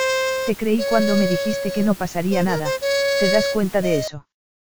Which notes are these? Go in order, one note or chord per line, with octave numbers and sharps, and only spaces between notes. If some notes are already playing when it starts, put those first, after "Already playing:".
Already playing: C5
C#5
C5
A#4
C5
C#5
D#5